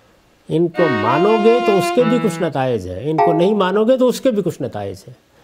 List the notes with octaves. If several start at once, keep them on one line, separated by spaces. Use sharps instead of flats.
D#4 F#4
F4
E3
F#4 G#4 F5 G5 A5 A#5